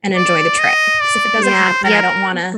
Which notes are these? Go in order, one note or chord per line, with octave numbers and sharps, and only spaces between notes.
D5
D#5
D5
C5
A#4